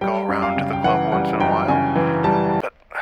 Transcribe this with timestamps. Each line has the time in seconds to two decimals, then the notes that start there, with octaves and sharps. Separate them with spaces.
0.01 G3 G5
0.29 F#2
0.42 F5
0.56 C#3
0.73 G5
0.84 E3 F#5
1.12 G3 F#5
1.40 F#2 G5
1.68 C#3 G#5
1.96 E3
2.24 G3 A5